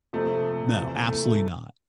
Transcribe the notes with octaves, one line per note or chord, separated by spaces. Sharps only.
F2 C3 F3 A3
E2 C3 E3
A3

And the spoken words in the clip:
No, absolutely not.